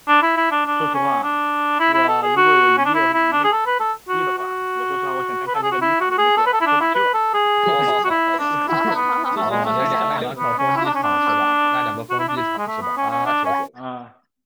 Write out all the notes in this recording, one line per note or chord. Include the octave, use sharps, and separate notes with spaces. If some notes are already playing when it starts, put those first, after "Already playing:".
D4
E4
E4
D4
D4
C#4
D4
E4
E4
A4
G#4
F#4
C#4
D4
E4
E4
D4
G#4
A4
B4
A4
F#4
F#4
B4
A4
G#4
F#4
E4
F#4
F#4
G#4
A4
B4
A4
E4
D4
E4
B4
A4
G#4
F#4
E4
D4
E4
B3
B3
A3
G#3
A3
B3
C#4
E4
D4
C#4
D4
F#4
E4
D4
E4
G#3
A3
B3
C#4
C#4
D4
C#4